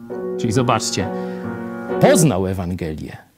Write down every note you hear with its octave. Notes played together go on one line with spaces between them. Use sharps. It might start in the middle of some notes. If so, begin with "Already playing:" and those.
Already playing: A#2
F#3 B3 F#4
A#2
F#3 B3 F#4
A#2
F#3 B3 F#4